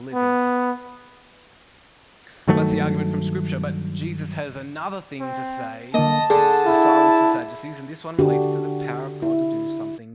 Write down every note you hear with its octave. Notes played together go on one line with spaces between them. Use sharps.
B3
G2 D#3 F#3 A3
C4
D3 A#3 D#5 A5
D3 G#4
E4
D3 D4 F#4 G4
E4